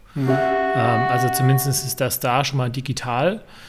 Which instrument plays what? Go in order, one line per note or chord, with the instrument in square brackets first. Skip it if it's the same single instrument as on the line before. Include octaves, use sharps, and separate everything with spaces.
[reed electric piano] C#4 G4 E5 [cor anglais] F#4